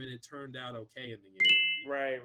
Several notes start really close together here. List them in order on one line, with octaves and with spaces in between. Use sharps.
C7 F#7 E7